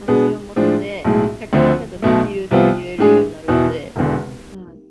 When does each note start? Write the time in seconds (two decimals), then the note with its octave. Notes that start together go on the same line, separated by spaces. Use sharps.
0.08 B2 G#3 B3 D4 G#4
0.56 A2 F3 G#3 D4
1.04 B1 A2 G#3
1.53 D2 D3 F3 A3 C4
2.02 B1 B2 A3
2.51 C2 C3 F3 B3 F4
2.98 A2 G#3 D4 G#4
3.48 E2 B2 B3 E4
3.96 E1 E2 D3